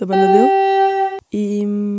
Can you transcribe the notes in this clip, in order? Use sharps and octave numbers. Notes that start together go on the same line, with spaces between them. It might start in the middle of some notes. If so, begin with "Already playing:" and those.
G4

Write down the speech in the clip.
da banda dele. E,